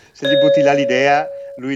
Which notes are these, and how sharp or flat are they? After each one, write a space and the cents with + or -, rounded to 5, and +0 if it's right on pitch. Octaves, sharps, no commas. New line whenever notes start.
C#5 +10